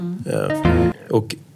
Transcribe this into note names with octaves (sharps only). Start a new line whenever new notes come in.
D#4
E2 A2 F4